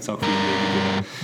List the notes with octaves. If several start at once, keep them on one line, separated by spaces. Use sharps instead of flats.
G2 A#4